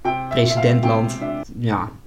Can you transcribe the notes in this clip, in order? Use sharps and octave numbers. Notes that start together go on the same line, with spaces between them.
C3 G5
E5
C3
E5
F5
C3 G5
D4 E5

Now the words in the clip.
Presidentland. Ja,